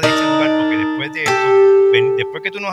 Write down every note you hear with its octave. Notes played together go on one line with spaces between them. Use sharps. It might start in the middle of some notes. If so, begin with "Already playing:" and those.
D4 D#4 A#4 D5
G4 A4